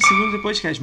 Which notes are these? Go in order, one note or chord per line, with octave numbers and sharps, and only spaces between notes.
D6 C#7 D7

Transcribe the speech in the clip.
segunda tem podcast.